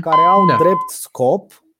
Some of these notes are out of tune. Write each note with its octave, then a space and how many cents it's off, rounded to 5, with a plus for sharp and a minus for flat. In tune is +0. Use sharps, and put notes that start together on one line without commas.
C6 -40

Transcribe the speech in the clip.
care au da. drept scop